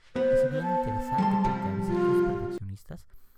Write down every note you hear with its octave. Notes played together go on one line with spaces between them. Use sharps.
B3 C5
A5
G3 G#3 C6
C3 F3 G3
F4